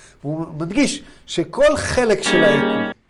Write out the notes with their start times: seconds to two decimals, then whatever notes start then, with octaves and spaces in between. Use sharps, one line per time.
2.26 G3 A#3 C#4 D#4 G4 G#4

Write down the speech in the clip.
והוא מדגיש שכל חלק של היקום,